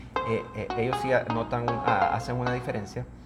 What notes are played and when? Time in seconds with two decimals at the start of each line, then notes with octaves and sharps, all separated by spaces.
0.16 C5
0.70 F#4
0.93 G#4
1.30 D#4
1.68 C#4
1.88 C5
2.01 F5
2.47 F#4